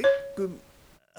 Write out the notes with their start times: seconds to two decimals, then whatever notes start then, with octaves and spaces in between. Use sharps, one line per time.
0.04 C#5